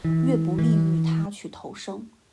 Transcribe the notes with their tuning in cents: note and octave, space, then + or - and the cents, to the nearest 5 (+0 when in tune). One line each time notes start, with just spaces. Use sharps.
E3 -30
E3 -30